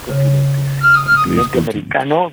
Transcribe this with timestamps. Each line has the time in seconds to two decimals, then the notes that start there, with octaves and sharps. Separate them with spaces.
0.09 C#3
0.81 F6
0.95 D#6
1.05 F6
1.15 D#6
1.36 D#6